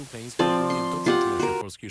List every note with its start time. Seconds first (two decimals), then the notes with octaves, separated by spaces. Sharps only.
0.39 F3 C4 D5
0.70 C6
1.06 F4 G4 F#5
1.39 F#4 A#4